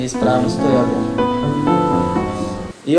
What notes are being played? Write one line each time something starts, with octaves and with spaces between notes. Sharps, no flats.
B3
A2 A3
F3
C#4
A3 B3
A2
B3 B4
D3
F3 A4
F2
G#2 F#4
F#3